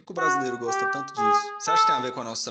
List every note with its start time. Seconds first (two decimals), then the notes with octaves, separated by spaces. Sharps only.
0.18 F#4
0.67 G4
1.17 G#4
1.67 A4